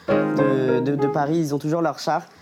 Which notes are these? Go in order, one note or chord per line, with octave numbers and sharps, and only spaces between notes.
D#3 G#3 C4 F4 C#5
C5
A#4
G#4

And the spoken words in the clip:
de, Paris. Ils ont toujours leur char